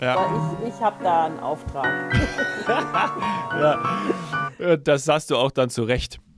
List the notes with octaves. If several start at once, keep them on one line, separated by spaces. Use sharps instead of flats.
C#3 G3 C#4 A#5 C#6
B2 A#3 C#4
C#3 F#3 B3 D4 F#6 A#6
G6 B6
F#6 A#6
D3 A#3 D4 D6 F#6
C#6 E6
A#5 C#6
C#3 E3 A#3 F#6
E6
D6
C#6 E6
C#3 D6 F#6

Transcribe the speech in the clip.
Ja. Ich, ich habe da einen Auftrag. ja, äh, das sagst du auch dann zu Recht.